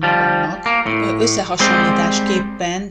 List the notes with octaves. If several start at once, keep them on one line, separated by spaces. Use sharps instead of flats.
F3 G3
A#3
A2
G3 G#3 C4 C5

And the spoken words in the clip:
magamnak. Összehasonlításképpen,